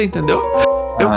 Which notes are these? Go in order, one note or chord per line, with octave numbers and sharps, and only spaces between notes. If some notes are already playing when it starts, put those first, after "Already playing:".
B4
A#4
A#4
C#5
C4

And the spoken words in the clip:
entendeu? Eu Ah.